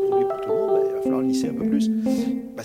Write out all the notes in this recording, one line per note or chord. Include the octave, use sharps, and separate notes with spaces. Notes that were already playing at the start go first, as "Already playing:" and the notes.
Already playing: G4
G4
E5
A4
G4
C4
A#3
A3
C4
A#3